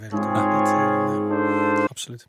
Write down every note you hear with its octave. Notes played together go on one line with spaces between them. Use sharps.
G#2 C4 F4 G#4 C#5
D4 F4 A4 C5